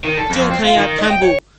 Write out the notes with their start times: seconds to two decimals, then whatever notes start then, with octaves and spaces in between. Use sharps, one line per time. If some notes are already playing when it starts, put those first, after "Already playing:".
0.05 D#3
0.17 A4
0.30 F2
0.50 C4
0.64 F4
0.76 D#3
0.99 D#5
1.11 G5
1.22 C#5